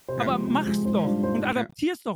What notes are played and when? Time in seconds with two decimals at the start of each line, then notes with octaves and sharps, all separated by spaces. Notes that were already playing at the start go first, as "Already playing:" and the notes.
0.09 C3 C5
0.27 F3 G#3
0.48 C3
0.66 F3 G#3
0.85 G#2 C5
1.04 G3 D4 F4 C5
1.23 G#2 C5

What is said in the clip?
Aber mach's doch und adaptier's doch.